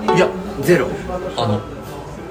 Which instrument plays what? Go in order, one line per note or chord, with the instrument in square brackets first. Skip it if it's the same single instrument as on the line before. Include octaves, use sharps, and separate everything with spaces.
[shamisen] F#4 A4